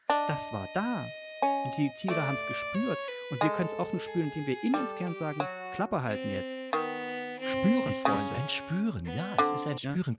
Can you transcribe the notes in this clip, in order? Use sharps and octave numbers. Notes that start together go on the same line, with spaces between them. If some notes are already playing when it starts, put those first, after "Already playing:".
D4 D#5
C#4
A3 D5
C#5
B4
G#3 A4
G#4
G3 A4
G4
F#3 F#4
C4
D#3 B3
C4
C#3 C#4
B3
D3 C4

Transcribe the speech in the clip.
Das war da. Und die Tiere haben es gespürt. Und wir können es auch nur spüren, indem wir in uns kehren und sagen, Klappe halten jetzt. Spüren, es Freunde. Es ist ein Spüren, ja, es ist ein Spüren.